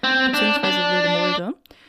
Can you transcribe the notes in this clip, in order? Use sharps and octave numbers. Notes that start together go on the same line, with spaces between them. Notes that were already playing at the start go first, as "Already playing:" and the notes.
C4
D4
D4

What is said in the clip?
beziehungsweise Wilde Mulde.